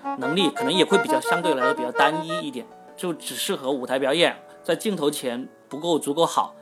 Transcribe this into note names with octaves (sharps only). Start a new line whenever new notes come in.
C#4
A#4 F5
C#4
A#4 F5
D#4
A#4 F5
D#4
A#4 F5
D#4
A#4 D#5
D#4
A#4 D#5
D#4
D#5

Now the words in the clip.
能力，可能也会比较相对来说比较单一一点，就只适合舞台表演，在镜头前不够足够好。